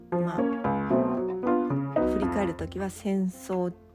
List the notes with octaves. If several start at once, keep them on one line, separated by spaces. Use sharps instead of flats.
F3
A#3 C#4
C#2
B2 F#3 A3 C4
F#3
B3 D4 F4
C#3
F#3 B3 D#4
F2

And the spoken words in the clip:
まあ振り返る時は戦争